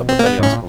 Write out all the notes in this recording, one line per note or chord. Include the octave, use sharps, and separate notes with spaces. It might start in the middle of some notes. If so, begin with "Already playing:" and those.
Already playing: B2
C4
A#3
B3
G#2
A2 C#4
A#2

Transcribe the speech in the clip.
об итальянском